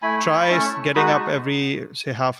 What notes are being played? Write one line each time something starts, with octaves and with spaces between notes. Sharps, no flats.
A3 E4 G#5 B5
B5
A3 C#4 E4 A5 C#6
G#3 D#4 F#4 B5 D#6
A5 C#6